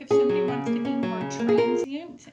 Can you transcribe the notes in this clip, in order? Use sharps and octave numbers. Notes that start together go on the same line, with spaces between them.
C#4 G#4
F#3
C#3
A#3
C#4
F#3
C#3
A#3
G#4
F4 A#4